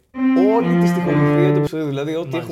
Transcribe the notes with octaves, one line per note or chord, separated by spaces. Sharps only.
C4
F3
D3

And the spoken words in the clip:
όλη τη στιχομυθία του επεισοδίου, δηλαδή ό,τι Μάλιστα.